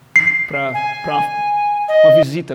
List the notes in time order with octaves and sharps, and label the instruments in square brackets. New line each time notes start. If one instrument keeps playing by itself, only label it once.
[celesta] C7
[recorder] G#5
D#5